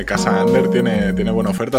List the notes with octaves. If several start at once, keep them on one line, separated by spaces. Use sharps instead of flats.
F#3 G#3 A#3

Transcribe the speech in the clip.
¿eh? Casa Ander tiene, tiene buena oferta